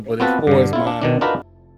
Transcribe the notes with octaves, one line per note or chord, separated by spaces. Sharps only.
B3 C4 F4 F#4 A4 B4
G2 D3
E4 F4
D4
B2 D#3 D4
D4 D#4 F4 F#4 A#4 B4